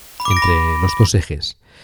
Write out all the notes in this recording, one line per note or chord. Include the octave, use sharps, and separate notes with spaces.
B5
D6
D7
A#6
B5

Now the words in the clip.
entre los dos ejes,